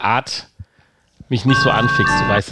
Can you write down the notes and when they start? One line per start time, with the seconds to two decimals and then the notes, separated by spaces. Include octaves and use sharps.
1.48 A1 C#3 C#6 G6 F7
2.04 F#1 D4 D6 A6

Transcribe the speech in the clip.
Art mich nicht so anfixt. Du weißt,